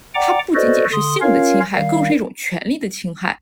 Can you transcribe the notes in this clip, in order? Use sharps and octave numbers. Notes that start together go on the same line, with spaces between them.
D5 F#5 G5 A#5 D6
F#4 A4 B4 C5 D5 D#5
D3 C6 D#6
C#4 F4 A#4 C#5 F5
D#3 G3 F5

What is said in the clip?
它不仅仅是性的侵害，更是一种权利的侵害。